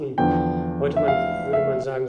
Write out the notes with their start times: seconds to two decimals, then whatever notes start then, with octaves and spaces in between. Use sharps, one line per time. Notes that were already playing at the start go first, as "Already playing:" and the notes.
0.18 E2 D3 F3 G5
0.96 E5
1.08 F5
1.53 E5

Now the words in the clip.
ein heute man, würde man sagen,